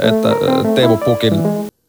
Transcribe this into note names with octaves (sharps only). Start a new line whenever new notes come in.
A3
A#4
C4
A3
E4
D5
E3
G#3